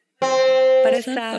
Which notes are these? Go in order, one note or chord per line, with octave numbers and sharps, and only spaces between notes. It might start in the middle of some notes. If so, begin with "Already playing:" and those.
C4